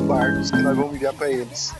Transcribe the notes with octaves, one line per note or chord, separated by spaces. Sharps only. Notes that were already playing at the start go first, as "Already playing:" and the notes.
Already playing: G2 E3 G#3 C#4
G6
C3 F3 G#3 C4 G6